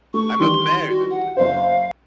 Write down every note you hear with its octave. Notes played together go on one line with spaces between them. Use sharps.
A3 C#6
D#3 E3 G3 C6
F#4
F#5
F#1 C5 F5